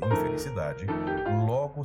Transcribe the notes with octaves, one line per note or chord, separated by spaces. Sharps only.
C5
F2 D#3 A3 A#4
F2 D#3 A3 A4
G4
G4
F4